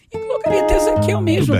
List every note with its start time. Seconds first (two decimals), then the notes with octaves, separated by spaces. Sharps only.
0.14 A4
0.46 D#4 F4 G#4
0.96 G#2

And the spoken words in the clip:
E colocaria até Ezequiel mesmo